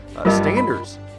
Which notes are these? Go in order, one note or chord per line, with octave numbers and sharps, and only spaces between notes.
G2 G3 F4 A#4 D#5
B5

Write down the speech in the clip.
Uh, standards,